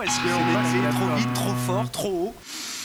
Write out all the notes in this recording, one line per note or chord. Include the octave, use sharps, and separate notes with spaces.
B2 G#5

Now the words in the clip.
Est-ce qu'on est allé trop vite, trop fort, trop haut?